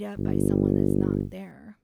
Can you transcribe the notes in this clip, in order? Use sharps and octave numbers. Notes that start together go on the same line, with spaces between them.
G1